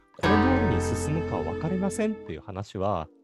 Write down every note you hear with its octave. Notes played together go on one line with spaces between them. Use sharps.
F1 G#3 B3 C#4 D#4 G4 A4